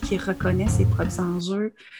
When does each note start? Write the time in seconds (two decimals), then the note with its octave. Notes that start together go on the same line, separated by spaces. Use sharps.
0.02 C#4
0.41 F#2 C3
0.66 F2 A2
1.02 F3 F4